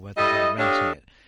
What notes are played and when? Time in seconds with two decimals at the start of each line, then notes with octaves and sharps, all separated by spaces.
0.17 G3 E4 A4 D#5
0.58 D4 G4 A4 C#5 D#5 F5